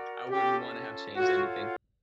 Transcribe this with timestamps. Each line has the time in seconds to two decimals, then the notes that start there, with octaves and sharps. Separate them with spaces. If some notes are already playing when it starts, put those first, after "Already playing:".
Already playing: F#4 A#4 D5 F#5
0.30 C#4 F4 G4 A4
1.16 F4 F#4 A4 C#5 F#5